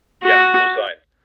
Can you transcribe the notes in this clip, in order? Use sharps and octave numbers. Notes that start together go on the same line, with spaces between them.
F#4